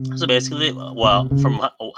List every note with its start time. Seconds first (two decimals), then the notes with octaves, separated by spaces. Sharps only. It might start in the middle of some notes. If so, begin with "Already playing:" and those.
Already playing: C3
1.03 B2
1.11 C3
1.31 C#3